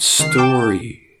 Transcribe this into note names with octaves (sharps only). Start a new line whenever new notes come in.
C#2 D#3 F6 C7
G5 A5 D6 G6 E7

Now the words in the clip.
story